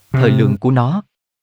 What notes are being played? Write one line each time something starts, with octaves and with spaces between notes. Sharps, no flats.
C3